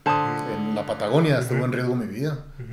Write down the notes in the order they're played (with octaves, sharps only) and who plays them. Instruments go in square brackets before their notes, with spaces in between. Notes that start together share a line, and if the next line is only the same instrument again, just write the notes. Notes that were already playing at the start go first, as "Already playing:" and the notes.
[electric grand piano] D3 D#6 [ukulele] C5 A5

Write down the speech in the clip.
En la Patagonia estuvo en riesgo mi vida.